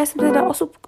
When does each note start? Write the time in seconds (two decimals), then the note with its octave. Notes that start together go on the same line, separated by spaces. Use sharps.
0.19 G#3 B3 F#4 B4
0.30 B4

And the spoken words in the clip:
jestem tutaj dla osób,